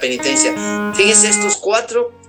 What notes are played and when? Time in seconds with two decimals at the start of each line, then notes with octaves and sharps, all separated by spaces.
0.19 D#4
0.56 G#3
0.93 G#3
1.30 G#4